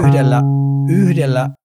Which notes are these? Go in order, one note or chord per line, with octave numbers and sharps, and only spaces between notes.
C#3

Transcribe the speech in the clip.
yhdellä, yhdellä,